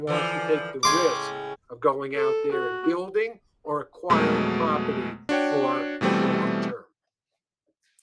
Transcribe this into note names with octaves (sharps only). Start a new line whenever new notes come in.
D3 E3 F3
A2 C#3 G#3 G#5 C6 D6
A4
F#4
F2 B2 F#3 G#3 A3
D4 F#4 C#5 G5
B2 E3 G3 A3 C4